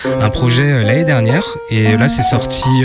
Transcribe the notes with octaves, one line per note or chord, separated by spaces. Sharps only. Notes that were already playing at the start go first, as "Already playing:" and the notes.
C3
E3
A6
C4
A#4
A#3
F#5
C3
A#5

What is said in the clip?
un projet euh, l'année dernière. Et là c'est sorti